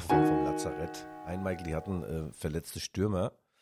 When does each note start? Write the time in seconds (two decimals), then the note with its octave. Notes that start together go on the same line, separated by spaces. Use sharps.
0.10 D#3 F#4 G#5